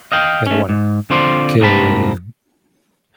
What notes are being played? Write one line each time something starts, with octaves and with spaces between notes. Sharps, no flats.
D#5 F5 G5
A3 C#4
G#2
D3 C4 F4 C5 D5
C2 G#2 A#3 C4 A5 B5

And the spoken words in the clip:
pero bueno, que